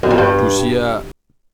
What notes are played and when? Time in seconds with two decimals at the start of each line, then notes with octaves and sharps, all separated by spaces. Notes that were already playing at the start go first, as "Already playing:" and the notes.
0.03 F#2
0.10 F2
0.18 G2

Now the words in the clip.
Du siger,